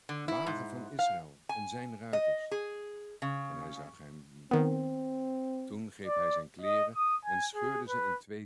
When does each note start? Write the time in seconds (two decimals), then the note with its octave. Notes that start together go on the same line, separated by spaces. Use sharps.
0.09 D3
0.28 E4
0.47 G#2
0.99 F5
1.49 G#5
2.13 D#5
2.51 G#4
3.22 C#3
4.51 D#3 B3 C4
6.06 D5
6.61 D#5
6.94 D#6
7.25 G#5
7.54 G#4
7.88 B4